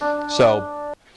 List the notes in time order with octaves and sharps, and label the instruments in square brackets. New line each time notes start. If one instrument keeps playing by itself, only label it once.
[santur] D4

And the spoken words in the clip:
So,